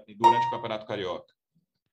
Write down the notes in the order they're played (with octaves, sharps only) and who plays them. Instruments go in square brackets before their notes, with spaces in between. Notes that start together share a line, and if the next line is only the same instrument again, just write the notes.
[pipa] A#5